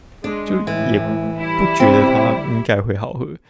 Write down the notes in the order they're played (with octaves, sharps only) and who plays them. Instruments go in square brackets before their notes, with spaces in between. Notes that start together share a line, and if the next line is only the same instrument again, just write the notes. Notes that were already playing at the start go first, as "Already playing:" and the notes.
[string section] G#3 [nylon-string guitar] D4
[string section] A2 [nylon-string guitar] E3
[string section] G3 E4
[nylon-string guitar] C3 C4